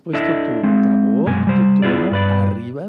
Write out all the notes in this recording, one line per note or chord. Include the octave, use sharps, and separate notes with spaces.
D4 E4 A4 D#5 E5
G#3 C4
F#2 B2 G#3 G#5
G3 C5
B3 E4 F4 G#4 D5
G2 B4 D5